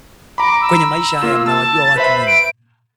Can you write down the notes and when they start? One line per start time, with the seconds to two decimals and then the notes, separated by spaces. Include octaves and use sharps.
0.38 A#5 B5 D6
0.62 E6
1.22 A#3 F4 E7
1.46 A5 E6
1.96 B4 C5 E5 B5
2.27 D7